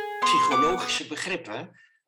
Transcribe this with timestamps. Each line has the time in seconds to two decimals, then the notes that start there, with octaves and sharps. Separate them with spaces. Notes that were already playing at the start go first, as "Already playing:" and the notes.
Already playing: G#4
0.22 B3 C6
0.51 B3 D6
0.80 B3 D#6